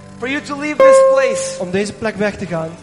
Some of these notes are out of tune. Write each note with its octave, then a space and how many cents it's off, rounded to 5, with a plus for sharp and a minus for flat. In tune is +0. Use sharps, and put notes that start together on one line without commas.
C5 +35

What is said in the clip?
For you to leave this place Om deze plek weg te gaan.